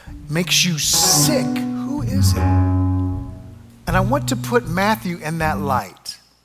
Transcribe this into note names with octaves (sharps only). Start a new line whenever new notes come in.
D3
D3
E3
F#3
D3
B2
A#2
G2
F#2
E2
F#2
A#2
B2
A#2
G2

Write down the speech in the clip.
makes you sick. Who is it? And I want to put Matthew in that light